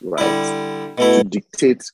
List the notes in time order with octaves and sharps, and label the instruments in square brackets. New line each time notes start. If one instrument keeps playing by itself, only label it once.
[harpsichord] D3 G3 E4
B2 A3 E4